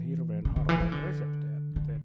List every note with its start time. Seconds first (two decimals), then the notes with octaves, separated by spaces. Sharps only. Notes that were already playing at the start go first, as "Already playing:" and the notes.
Already playing: E3
0.45 C#3
0.56 D3
0.69 E3
0.80 E3
0.92 D3
1.76 D3